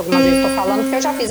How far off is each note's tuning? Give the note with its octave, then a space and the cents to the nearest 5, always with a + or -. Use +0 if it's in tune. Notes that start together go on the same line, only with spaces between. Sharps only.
C4 +40
C4 +35